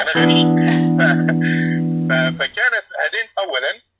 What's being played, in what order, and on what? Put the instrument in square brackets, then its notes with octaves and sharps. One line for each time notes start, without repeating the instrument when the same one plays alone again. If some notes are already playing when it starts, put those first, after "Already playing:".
[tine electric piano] E3 B3 D4